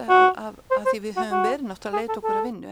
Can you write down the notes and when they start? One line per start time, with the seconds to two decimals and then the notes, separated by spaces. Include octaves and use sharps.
0.09 F#4
0.71 C5
0.86 C5
1.16 F#4
1.31 F#4
1.93 G#4
2.09 A4
2.24 A4